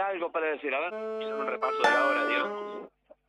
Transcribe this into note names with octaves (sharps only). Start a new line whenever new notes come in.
A3
A4
D4 A5
G#3